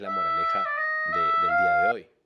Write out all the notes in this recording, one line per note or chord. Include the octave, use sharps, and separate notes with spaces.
E5
D5
D#5
E5
F5